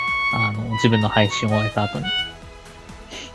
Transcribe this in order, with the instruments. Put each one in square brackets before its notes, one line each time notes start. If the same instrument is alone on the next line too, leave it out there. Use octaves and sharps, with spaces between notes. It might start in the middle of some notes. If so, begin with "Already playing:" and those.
Already playing: [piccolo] C#6
B5
A#5
A#5
C#6
D#5
F5
F#5